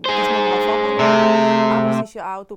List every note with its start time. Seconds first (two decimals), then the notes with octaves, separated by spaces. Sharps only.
0.05 G#4 C5
0.99 C3 A3